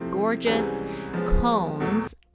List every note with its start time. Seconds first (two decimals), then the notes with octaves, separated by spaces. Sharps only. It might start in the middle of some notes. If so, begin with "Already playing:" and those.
Already playing: C3 F3 A3 C4 E4
0.46 C2 C3 E3 G#3 C#4
1.13 F3 G#3 B3
1.80 E2 B2 F#3 A3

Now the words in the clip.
gorgeous cones